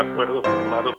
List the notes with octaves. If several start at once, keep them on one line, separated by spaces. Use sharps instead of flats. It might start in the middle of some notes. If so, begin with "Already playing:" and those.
Already playing: C2 C3 G3 C4
G1 G2 E3 C5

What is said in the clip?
acuerdo firmado